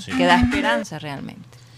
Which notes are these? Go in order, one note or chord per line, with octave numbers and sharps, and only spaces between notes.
C4
B3
D4
D5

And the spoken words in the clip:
Sí. Que da esperanza realmente.